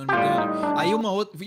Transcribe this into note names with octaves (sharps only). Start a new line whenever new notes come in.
G4
A2 G3 F4
D#4
D4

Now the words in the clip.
eu não me engano. Aí uma outra.